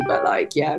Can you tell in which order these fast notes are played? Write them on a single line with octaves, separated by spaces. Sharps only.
G5 G4 C#5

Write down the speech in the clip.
but like, yeah,